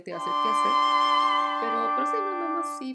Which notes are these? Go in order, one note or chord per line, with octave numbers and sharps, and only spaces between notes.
D4 G5 C6 D6